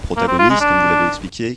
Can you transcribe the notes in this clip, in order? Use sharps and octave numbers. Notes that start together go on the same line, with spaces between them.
A#3
C4
F4
G#3
D4